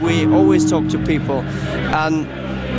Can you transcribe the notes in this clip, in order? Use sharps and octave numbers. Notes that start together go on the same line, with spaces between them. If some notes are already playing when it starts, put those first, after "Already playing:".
G#2 C#3 F#3